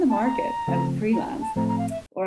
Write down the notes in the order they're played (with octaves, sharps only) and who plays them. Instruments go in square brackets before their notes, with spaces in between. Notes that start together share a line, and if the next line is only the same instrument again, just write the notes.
[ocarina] A5
A#5
[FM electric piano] C#3 F3 A3 C4
[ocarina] A#5
A5
[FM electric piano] A2 F3 A3 C4 [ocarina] A#5
[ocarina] A#5
F5
E5